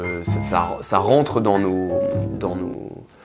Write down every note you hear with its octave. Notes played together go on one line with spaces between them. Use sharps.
C7
C#2
E6
G#4
D3
A6
C#5
C2
C4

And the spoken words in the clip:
ça, rentre dans nos, dans, nos,